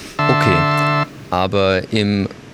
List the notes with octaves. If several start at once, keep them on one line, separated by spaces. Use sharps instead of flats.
D3 E5 A5 C6 E6